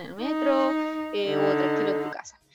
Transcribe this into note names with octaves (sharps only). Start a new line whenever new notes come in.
D#4
D3 D#4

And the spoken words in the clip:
el metro eh, o tranquilo en tu casa.